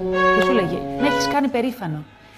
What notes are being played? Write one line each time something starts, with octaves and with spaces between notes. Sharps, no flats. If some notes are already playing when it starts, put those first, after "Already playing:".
Already playing: F#3
C#5
C#3
B4